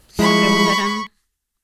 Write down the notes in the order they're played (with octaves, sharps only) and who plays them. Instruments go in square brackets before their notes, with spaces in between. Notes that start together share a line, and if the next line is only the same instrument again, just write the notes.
[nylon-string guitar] F3 G#3 E4 [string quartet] B5 C#6